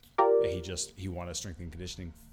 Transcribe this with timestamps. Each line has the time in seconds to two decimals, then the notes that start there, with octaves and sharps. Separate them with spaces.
0.18 F4 G4 A#4 D5